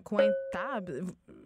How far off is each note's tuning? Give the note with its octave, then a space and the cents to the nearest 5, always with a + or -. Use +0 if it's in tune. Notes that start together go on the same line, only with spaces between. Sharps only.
C#5 -45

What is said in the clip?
coin de table. Vous-